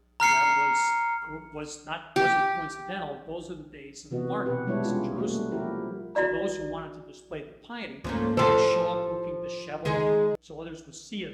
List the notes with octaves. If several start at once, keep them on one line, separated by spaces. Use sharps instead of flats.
A#5 F6 C7 C#7
G4
C3 E3 B3 F#4 D#5
B2 G4 B4 F#5
G3 G#3 D4 E4 C#5
G#3 C#4 F4 G4
G3 A3 A#3 F#4
F3 E4 G4 A#4
E4 F#4 D5 A#5
G#2 F3 A3 A#3 C#4
A2 F3 G4 A4 C5
D#3 G#3 D#4 G#4